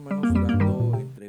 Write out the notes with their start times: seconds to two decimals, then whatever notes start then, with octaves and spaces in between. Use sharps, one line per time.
0.11 G3
0.23 A#3
0.30 F2
0.35 G3
0.49 G2 A#3
0.60 D#3 G3
0.80 A#2
0.93 C3